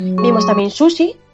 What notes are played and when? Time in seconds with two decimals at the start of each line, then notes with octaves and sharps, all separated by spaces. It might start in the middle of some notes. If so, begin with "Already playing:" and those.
Already playing: F#3
0.18 G#4 C#6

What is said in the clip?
Vimos también sushi